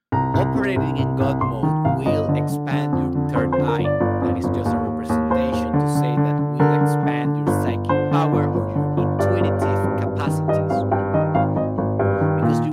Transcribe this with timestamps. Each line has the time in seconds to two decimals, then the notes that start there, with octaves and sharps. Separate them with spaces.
0.12 C2 A#5
0.34 C2
0.55 C3
0.76 C2
0.99 C2
1.20 C2
1.41 C2 C6
1.63 D#3
1.85 C2 F5
2.06 G1 D#5
2.28 D3
2.50 D3
2.71 D3
2.92 F2
3.15 D3
3.36 F2 C5
3.52 C5
3.58 D3
3.68 A#4
3.79 G1
3.85 D5
4.01 G1
4.22 F2
4.44 G1
4.65 D#2
4.87 D#2
5.09 D#2
5.30 D#2 C5
5.52 D#2
5.73 D3
5.95 D3
6.17 D3
6.39 D3
6.60 D3 A#4
6.81 D3
7.03 D3
7.25 D3
7.47 G1
7.67 G1
7.89 D3 C5
8.11 D3
8.33 G1
8.55 G1
8.75 D3
8.97 G1
9.19 G2 D5
9.40 G1
9.62 G2
9.83 G#1
10.06 G2
10.27 D#3
10.48 G2 D#5
10.70 G#1 F5
10.91 G2 G5
11.14 D#3 D#5
11.35 G#1 F5
11.56 G#1 D#5
11.78 G#1
11.99 G2
12.21 D#3
12.42 A#2